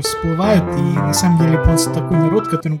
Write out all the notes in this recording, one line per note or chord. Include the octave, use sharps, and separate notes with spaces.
A4
F2
F3
G2
A5
C3
B4
E4
C3
E4
E6